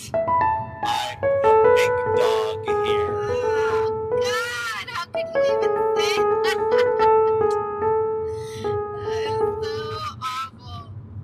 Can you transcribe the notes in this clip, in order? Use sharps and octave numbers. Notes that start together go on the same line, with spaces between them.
E5
B5
A5
G#5
C#5
A4
B4
A4
B4
A4
G#4
G#4
G#4
B4
A4
A4
A4
B4
E5
C#5
A4
G#4
A4
G#4
G#4
A4
G#4
A4
B4
A4
A4
G#4
A4
G#4
A4
A4
G#4
A4